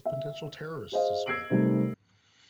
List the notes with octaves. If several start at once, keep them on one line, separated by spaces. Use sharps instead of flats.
E5
G#4 C5 D#5 F5
E6 G#6 A#6 C7 D7 F#7
C3 D#3 G3 A3